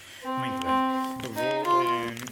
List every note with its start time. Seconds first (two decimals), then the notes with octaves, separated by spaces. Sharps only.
0.22 C4
0.65 C4
1.36 D#4
1.64 F4